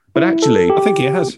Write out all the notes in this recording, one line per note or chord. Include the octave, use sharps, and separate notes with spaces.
E4
A4
G4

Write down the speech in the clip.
But actually, I think he has.